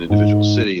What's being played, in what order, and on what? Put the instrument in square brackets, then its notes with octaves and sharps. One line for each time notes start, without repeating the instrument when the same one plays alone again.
[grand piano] G#2